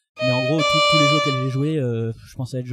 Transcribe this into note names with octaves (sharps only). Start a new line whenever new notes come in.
D#5
D5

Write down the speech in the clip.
Mais en gros, tous tous les jeux auxquels j'ai joué, euh, je pense à Edge